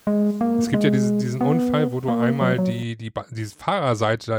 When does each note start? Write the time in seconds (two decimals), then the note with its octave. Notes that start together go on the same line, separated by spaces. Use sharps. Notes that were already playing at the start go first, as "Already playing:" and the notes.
0.07 G#3
0.41 A#3
0.74 G#3
1.41 B3
2.08 A#3
2.41 F#3
2.58 F#3